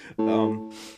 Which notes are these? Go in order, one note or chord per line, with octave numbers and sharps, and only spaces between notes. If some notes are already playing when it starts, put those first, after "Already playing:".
A2